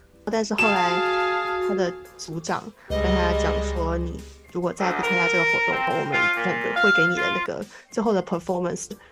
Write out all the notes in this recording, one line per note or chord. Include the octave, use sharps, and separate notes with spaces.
F#4 G#4 F5 A5 E7
C#2 G3 G#3 D#5
D2
A#4
C4
F4
A#2
F5
F4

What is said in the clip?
但是后来他的组长跟他讲说，你 如果再不参加这个活动，我们反正会给你的那个最后的 performance。